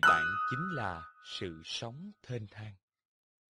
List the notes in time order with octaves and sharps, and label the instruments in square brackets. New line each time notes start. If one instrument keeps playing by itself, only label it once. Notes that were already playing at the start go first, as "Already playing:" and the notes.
[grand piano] D#6 E6 F#6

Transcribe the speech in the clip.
bạn chính là sự sống thênh thang.